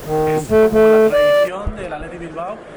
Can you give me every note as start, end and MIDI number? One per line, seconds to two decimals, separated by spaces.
0.06 0.38 51
0.50 0.66 57
0.72 1.06 57
1.13 1.43 74